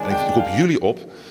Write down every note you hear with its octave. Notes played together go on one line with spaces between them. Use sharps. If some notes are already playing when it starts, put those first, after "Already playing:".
Already playing: D#3 G#3 D4 G#5
G5
F5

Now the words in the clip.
En ik roep jullie op